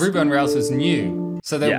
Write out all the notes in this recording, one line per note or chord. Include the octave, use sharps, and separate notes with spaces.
D4
A4
D4
F3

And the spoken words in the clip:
Ruby on Rails was new, so there Yeah.